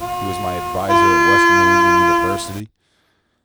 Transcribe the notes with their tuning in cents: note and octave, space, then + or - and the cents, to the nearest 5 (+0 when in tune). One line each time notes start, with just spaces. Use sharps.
F4 +40
F4 -35